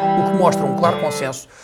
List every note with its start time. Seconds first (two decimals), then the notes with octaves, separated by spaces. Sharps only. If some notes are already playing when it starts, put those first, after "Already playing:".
Already playing: E3 G3
0.83 D3 F3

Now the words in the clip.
O que mostra um claro consenso.